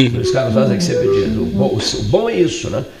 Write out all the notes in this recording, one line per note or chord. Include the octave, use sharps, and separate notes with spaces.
F#4
E5
A3
G3
F3
B4
G4
A3
A#3
G3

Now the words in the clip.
Os caras fazem é que sempre diz, o bom, o, bom, é isso, né?